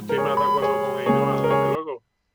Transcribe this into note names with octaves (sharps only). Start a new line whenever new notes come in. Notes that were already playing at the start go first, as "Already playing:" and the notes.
Already playing: G#2 F3
A#4
G#4 C#5
G#4 C#5
C#2 C#3 A#3 G#4 C#5
A#4
G#4 C#5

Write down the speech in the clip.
Estoy más de acuerdo con Ainhoa, desde luego.